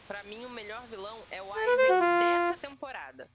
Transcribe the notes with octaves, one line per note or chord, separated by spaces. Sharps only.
A4
B4
C5
F#4
F4